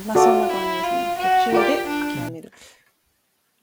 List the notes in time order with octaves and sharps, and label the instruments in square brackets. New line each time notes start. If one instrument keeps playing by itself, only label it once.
[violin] F4 [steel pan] F#4 A4 D5
[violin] E4
F4
F#4
[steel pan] F4 A#4 D5 [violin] G4
[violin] D4